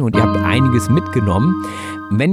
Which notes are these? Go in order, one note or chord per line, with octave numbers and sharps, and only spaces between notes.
F#2 G#3 D#4 C6 D#6 G6